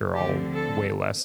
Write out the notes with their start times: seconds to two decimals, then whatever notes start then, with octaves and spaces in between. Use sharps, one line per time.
0.15 D2 D3 F3 C4 G4
0.54 A4